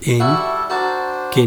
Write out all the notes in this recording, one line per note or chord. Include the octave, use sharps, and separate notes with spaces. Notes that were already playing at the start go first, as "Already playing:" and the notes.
G3 E4 F#4 A4 E5 F#5
D4 F#4 A#4 C5 A5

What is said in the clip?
en que